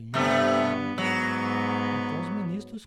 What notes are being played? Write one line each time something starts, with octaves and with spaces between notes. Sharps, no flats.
G2 C3 A3 B3
G#2 F#3 B3